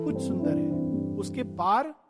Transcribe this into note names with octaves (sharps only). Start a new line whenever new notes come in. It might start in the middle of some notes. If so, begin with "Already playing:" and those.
Already playing: E3 E4 A4
G2
C4
G2
E4
D4
E3
E3 C4 E4
G2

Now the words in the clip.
कुछ सुंदर है। उसके पार